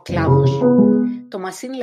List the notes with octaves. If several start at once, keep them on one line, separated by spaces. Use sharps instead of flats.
F#1
C#3
C#3
B3
G#3